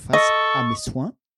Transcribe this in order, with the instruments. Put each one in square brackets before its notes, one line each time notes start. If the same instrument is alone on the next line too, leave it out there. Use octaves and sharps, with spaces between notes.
[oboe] A4 [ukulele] D#5 [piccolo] C#6